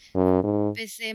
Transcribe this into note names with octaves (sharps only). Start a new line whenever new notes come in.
F#2
G#2